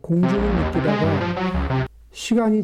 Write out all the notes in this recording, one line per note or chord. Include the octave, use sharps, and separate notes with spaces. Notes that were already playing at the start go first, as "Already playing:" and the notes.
C3
A#1
D#2
C3
G#3
G2
F3
F#3
C#2
C3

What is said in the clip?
공중을 느끼다가 시간이